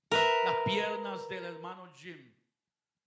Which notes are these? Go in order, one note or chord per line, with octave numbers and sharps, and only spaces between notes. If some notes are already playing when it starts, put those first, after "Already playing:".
A#4 B4 E5